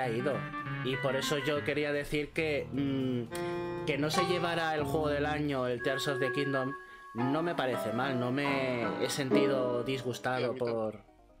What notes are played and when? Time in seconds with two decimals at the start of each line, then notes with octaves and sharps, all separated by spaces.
0.04 C#3
0.19 G3
0.34 D3
0.53 D4
0.66 C#3
0.93 B4
1.08 A#3
1.23 C4
1.41 B4
1.56 G#2
2.33 D#2 A#2
3.31 B1 F2 D#3 F3
4.13 G4 G5 C#6
4.78 D#1 C#3 G#4 F5 A5
5.78 F#4 C#6 G#6
7.18 C#3 F4 F5 G#5 A5 D#6
7.54 C#3
7.72 G3 D#5 E5
8.02 F3 E5
8.44 G#1 E2 C#4 B4 B5 C#6
8.81 A#2 D3 F#3 B4 E6
9.31 G#3 D4 D#4 G#4 B4 D#5